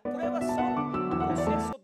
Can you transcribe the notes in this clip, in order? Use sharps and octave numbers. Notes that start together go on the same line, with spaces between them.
B3 D5
B3 D5
B2 E5
A5
B3 F#5
A5
D3 D6
F#3 E6
E2 E6
F#5
E2
D5
A3 A5